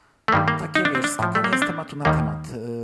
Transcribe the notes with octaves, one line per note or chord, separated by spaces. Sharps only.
A3
G2 D#3 G3 A#3
A#3
D#4
D4
C4
D4
A2 F3
A3
A#3
C4
D4
D#2 D#3 G3 A#3